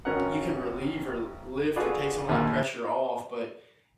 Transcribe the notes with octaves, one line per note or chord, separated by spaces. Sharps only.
G#1 C#4 A#4 F#5
F4 F#4 G#4 A4 B4 D5
A#1 D#2 A#2